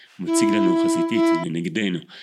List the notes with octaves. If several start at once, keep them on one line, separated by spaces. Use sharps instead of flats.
E4
E4